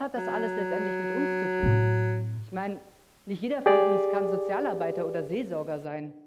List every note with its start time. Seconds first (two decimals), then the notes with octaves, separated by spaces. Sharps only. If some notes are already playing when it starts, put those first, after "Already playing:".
0.17 F#3
1.63 A2 C4
3.66 G4 G#4 D5